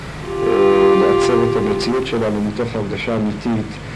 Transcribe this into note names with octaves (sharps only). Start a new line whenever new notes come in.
F4 G4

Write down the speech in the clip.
אה, לעצב את המציאות שלנו מתוך הרגשה אמיתית